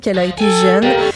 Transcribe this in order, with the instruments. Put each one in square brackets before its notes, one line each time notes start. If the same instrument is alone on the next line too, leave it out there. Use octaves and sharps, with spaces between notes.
[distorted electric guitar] F3
[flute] A4 [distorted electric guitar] G5 G#5
[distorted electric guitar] C#3 A#3 [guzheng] G3 [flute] A#4
[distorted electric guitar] C#2 C#4 [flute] A4